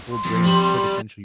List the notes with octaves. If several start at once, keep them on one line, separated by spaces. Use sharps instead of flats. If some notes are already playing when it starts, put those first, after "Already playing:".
C6
F2
G3